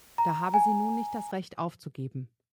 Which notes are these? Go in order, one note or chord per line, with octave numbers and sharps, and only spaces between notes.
A#5
G#5